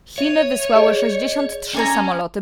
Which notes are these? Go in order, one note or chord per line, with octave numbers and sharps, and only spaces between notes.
C#5 E5 D#7
G#4 D5 D#5
C#4 A4 G5 G#5 A#5 D6 G#6